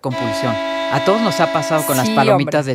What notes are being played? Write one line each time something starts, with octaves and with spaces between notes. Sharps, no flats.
C#4 E4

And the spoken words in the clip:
compulsión. A todos nos ha pasado con Sí, las palomitas hombre.